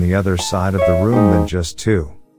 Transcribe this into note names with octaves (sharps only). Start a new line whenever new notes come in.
A5
C#5 E5
G#2 D#4 G4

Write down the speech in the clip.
the other side of the room than just two.